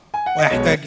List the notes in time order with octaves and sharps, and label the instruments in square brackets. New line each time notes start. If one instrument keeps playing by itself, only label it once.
[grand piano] G#5
F#5
D#5
B1 B2 G#3 B3 C#5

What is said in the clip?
ويحتاج